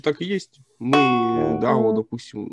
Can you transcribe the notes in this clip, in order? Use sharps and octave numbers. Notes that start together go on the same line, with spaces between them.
F#4
D#2
A3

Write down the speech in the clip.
так и есть. Мы, да, вот, допустим,